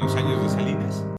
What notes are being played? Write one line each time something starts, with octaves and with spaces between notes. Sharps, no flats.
G#2 C3 D#3
C3 D#3
G3
C3
G#2